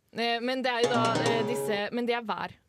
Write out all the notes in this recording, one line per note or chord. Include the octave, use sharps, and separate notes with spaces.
C#3
B2
F#2
D#3
C#3